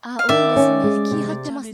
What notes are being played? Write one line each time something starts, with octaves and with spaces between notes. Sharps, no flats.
F5
D#3 D5 E5
C#4
G#3
C3